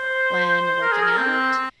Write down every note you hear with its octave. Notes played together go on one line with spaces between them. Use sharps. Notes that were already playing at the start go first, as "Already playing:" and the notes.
Already playing: C5
A#4
G#4
A#4
C4